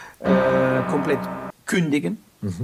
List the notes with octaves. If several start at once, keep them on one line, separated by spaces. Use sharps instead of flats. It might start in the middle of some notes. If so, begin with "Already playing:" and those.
F#1 C2 F#2 C3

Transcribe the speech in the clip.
äh, komplett kündigen, mhm.